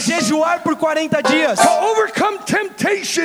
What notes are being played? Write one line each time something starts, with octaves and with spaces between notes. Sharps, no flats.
D#5
C4 C#4 B4 C5
A3 G4 F5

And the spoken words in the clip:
jejuar por 40 dias, to overcome temptation